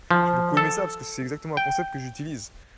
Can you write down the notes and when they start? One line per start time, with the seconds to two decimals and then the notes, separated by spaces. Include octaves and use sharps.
0.11 F3
0.57 A4
1.57 G5